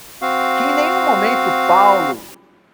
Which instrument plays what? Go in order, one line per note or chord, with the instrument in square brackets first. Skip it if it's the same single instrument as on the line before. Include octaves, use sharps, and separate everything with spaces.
[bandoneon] C4 F#4 F5